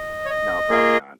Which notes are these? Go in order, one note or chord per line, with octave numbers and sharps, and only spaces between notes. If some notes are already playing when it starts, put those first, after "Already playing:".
Already playing: D#5
C#5
D#5
A#3 F4 G#4